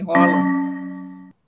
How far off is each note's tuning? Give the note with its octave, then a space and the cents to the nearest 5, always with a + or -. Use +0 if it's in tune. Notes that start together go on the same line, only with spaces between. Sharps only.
F#3 +0 C#4 -10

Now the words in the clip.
enrolam